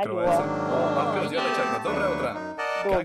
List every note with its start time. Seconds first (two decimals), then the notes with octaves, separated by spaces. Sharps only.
0.25 G#2 D#3 F#3 A#3 D4
1.36 A3 B3 C4 G4 A5
1.86 D#2 F#3 A3 D4 B4 C#6
2.34 F#2 D#4
2.58 A#4 D5 D#5 F#5 A5